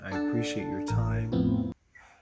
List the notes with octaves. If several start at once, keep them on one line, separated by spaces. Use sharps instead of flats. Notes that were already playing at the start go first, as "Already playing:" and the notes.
D4 A4 F#5 A5
A1 A#4
F2 A2 B3 C4 E4 F4